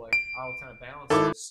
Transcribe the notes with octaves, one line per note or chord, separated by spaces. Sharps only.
D7
G#1 E4 A4 D6